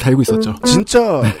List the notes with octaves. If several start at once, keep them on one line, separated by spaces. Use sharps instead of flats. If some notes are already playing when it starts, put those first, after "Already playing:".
A3
B3